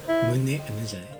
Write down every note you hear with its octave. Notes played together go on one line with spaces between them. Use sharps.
E4